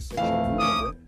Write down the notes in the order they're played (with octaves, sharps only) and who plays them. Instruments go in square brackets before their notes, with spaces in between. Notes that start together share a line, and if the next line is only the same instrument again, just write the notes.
[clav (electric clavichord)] F2 E3 [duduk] A3 [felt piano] F5
[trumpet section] C#4 D6 D#6